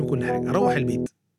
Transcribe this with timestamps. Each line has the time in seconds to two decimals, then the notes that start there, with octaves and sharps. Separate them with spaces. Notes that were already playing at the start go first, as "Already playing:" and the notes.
Already playing: E2 B2
0.26 B3
0.60 E2 B2 B3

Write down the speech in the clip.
وكل حاجة. أروح البيت.